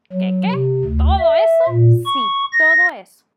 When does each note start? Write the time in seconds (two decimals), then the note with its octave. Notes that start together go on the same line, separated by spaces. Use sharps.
0.12 F#3
0.51 C3
0.84 D2
1.19 E5
1.69 A#2
2.06 C#6
2.52 A#6